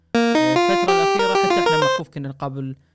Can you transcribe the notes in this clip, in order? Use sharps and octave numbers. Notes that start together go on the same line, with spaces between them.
A#3
D#4
F4
G4
A#4
G4
F4
A#4
C5